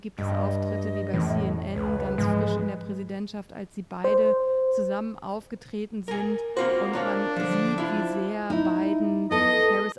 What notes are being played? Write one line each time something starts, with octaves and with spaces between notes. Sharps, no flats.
G2 D#5
F2 A2 E3 C#4
C#2 B4
G#2 E3 F3 G#3
C5
A#4 G#5
A#3 C4 F4 F#4 C5
D4 A#4 C#5 F5
D3 F3
E4 F4
D#4 E4
B3 A4 D#5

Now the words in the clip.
gibt es Auftritte wie bei CNN ganz frisch in der Präsidentschaft, als sie beide zusammen aufgetreten sind und man sieht, wie sehr Biden Harris